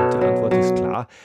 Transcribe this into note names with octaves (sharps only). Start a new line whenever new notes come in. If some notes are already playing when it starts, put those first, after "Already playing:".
Already playing: B2 A4 B4 C#5
F#3
F#3